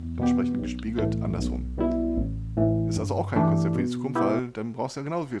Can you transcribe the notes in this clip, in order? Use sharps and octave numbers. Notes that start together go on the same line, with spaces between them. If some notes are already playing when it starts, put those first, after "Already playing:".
Already playing: E2
B2 B3 G4
B1
A2 E3 A3
B1
B2 G3 E4
A1
A2 E3
G2
E3 A3 D4 G4
B2
B3 E4 G4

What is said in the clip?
entsprechend gespiegelt andersrum. Ist also auch kein Konzept für die Zukunft, weil dann brauchst du ja genauso viel